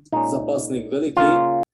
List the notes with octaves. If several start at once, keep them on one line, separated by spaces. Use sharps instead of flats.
A#2 G#3 C#4 D#4
C#3 A#3 C#4 F4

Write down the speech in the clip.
zapasník veľký.